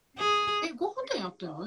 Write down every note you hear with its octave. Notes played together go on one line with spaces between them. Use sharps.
G#4